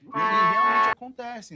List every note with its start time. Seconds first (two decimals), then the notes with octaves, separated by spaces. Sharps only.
0.14 A3 E4 A5 C#6
0.58 A3 C#4 F#4